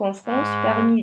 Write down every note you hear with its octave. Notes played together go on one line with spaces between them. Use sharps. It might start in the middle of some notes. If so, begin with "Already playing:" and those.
G#2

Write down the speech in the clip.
en France parmi